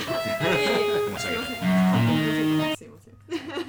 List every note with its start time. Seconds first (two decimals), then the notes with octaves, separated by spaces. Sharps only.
0.08 E5
0.41 G#4
1.17 F5
1.62 F#2
1.93 A#2
2.07 D#3
2.59 D#4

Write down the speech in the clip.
申しすいません訳ないと思います勝手に女性と思ってすいません